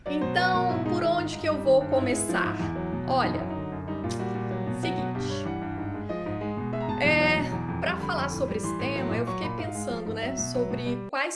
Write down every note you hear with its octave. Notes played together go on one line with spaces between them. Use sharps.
F#3 D5
B2 C5
F#3 B4
B2 A#4
G#2 E4
G#3 D#4
D#3 D#4
G#2
G2 D#4
G3
D#3
G2
D#4
G#2 E4
G#3
F3
G#2
E2
F#3
B2
E2
F#2 D#4
F#3 E4
D#4
D3
F#2
G3 D#4
A#2 F4
G3 F#4
A#2
F#3
B2
F#3 F#4
B2
G2 G4
G3 C#5
E3 F#5
G2
G#2
G#3
F3 D#5
G#2
G#3
B2
G#3 E5
A#5
B2 A5
E2
F#3
B2 A#5
E2
F2
G3
D3 B5
F2
A2
G3
E3 C6
A2
F#3
A#2
F#3 C#6
A#2 B5
G#2 F5
G#3
F3
G#2
F#3 E5
B2
F#3
B2
G3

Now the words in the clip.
Então, por onde que eu vou começar? Olha, seguinte. É, para falar sobre esse tema, eu fiquei pensando, né, sobre quais